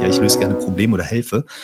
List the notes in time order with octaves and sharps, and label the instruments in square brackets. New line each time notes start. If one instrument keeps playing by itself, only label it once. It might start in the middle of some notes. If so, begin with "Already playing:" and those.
Already playing: [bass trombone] B2
[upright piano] C#4
D#4
C#4
B3